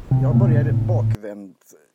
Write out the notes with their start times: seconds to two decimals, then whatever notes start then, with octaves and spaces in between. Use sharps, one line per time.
0.11 C3
0.31 A#2
0.35 A2